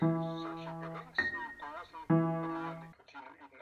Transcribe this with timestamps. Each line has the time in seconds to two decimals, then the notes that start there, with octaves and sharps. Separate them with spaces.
0.02 E3
1.18 A#6
2.10 E3